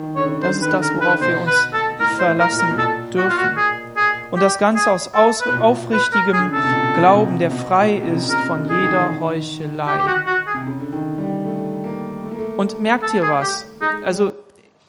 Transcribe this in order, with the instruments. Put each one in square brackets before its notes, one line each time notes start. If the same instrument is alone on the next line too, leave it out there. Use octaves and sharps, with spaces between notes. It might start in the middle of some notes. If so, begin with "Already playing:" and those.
Already playing: [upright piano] D#3
[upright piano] D3 [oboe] C#5
[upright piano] C#3
D3
[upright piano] D3 [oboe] C5
[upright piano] D#3 [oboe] B4
[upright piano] D3
[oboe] A#4
[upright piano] D#3
[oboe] B4
[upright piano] B2 [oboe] C5
[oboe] B4
A4
[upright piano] A2 [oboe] A#4
[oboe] C5
[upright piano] A2
[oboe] A#4
[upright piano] A#2
[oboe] A#4
[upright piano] B2
[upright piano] A#2 [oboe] A4
[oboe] F#4
F4
F#4
G#4
G#4
G4
G#4
A4
B4
[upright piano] B2
A#2
[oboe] B4
A#4
G#4
[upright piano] D3
C#3
[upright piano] C3 [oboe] A4
[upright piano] B2
A#2
C3
B2
B2
A#2
C3
C#3
C3
[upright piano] C#3 [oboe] A#4
[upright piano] D3
[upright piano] E3 [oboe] G#4
[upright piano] D#3
[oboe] G4
G4
F#4
F#4
G#4
[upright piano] C3
C#3
D3
D#3
G3
A3
A#3
A3
A#3
A3
[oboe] A4
G#4
G4
[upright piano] G#3 [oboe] D#4
[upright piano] G3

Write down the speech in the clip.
Das ist das, worauf wir uns verlassen dürfen. Und das Ganze aus aufrichtigem Glauben, der frei ist von jeder Heuchelei. Und merkt ihr was? Also,